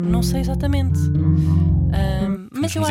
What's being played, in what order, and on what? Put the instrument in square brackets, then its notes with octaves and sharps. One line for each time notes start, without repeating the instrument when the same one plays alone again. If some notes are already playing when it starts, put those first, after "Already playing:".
Already playing: [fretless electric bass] F3
C2
C2
F2
D3
F2 D#3
F2
C2
C2
G3